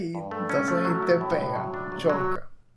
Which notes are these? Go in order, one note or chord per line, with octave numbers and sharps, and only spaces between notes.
G2
A3
C#4
A3
F#3
E4
A2
A2
F#3
D4
F#3
F#3